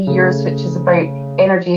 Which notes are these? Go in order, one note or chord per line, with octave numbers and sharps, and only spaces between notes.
C#3 A3